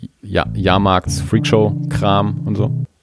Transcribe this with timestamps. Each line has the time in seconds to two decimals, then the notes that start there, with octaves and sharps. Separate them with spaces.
0.45 A1
1.06 E2 G#2 C#3
1.34 C#3 E3 D4
2.59 B2 D#3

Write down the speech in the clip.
ja Jahrmarkts, Freakshow-Kram und so.